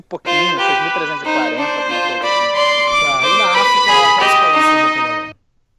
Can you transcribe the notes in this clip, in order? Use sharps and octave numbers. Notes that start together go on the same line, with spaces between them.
F4 C5
G4 B4
D#4 C5
D4 C5
F4
D5 B5
D5 C6
D6
C5 D6
B4 B5
G#4
G4 D#5
D#4